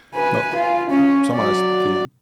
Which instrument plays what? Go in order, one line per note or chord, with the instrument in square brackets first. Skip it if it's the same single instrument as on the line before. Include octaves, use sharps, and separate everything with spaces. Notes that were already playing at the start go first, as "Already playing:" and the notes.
[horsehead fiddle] B4 G#5
F4
C#4
F#3 D5